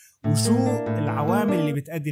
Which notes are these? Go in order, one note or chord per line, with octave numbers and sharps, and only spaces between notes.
A2
A#3
D4
A2
E3
A#3
D4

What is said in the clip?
وشو العوامل اللي بتأدي